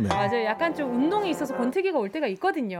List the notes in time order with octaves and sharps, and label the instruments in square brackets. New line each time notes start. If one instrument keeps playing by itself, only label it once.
[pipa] G3
[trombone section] E2 D3 F3
F#3 G#3 C5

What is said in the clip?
네. 맞아요. 약간 좀 운동이 있어서 권태기가 올 때가 있거든요.